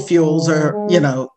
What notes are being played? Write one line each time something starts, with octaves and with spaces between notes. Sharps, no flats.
E3
G#3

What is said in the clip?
fuels are, you know,